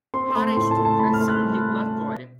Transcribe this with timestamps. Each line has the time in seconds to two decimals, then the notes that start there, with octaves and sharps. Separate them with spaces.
0.14 C4 C6
0.36 A3
0.56 A2 C6
0.71 A5
0.78 A3
0.85 A5
0.99 A2 B5
1.14 F6
1.21 A3
1.28 F#6